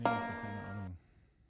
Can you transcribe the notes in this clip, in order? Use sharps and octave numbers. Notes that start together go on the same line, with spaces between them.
A#3